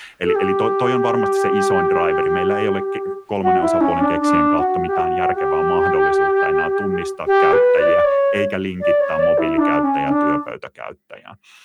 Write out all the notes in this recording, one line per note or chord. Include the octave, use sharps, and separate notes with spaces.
A4
G4
F#4
E4
C#4
D4
D4
F#4
G4
F#4
G4
G4
B4
D5
C#5
D5
C#5
D5
E4
D4
C#4
D4